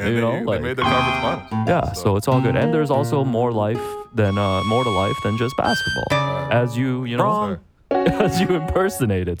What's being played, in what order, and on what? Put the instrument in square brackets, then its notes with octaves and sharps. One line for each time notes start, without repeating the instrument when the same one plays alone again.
[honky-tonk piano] D#2 C3 [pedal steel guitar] G#4 C6 C#6 [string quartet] G5 D#6
[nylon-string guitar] A2
F5
C3
A#3
A#2
G#4
[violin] C#6
G6
[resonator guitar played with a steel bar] C#3 D5
[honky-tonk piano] C#4 F#4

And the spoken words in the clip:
And you they, know, they made the conference finals. Yeah, so, it's all good. And there's also more life than uh, more to life than just basketball, Uh, as you you know Wrong. as you impersonated.